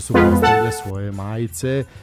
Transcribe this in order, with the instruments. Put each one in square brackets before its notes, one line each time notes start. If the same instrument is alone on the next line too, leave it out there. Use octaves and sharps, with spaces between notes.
[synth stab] F2 G#3 B3 F4 B4
A4 F#5 A5